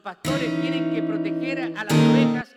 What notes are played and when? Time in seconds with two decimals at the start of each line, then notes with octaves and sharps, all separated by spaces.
0.25 E3 C#4 D#4
1.89 A#2 D#3 C#4 D#4 A4 A#4